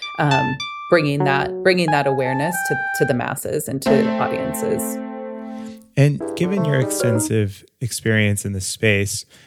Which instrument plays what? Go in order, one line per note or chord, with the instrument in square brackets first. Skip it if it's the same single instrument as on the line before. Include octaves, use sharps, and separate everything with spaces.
[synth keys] D6
A5
D6
F#3
[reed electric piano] G#5
[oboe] A5
G5
[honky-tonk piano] A3 C4
[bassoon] G2 [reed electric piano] E4 G#4
[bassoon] D3
[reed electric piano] C#3 G#3 C5 [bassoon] A3
[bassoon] G3 [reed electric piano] D#4 G#4
[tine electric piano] F#4 B4 C#5 [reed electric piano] F6
[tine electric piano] D#4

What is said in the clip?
um, bringing that bringing that awareness to to the masses and to audiences. And given your extensive experience in this space,